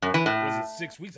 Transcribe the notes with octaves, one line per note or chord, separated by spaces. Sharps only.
F#2
E3
A2